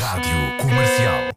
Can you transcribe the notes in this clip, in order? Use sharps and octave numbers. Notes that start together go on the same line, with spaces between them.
B3
B3 C5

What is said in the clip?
Rádio Comercial.